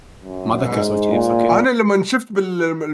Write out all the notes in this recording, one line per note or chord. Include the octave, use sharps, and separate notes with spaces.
F#2
G#2
A#2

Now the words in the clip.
ما أتذكر آه. يسوون كذي بس okay. أنا لما شفت بال...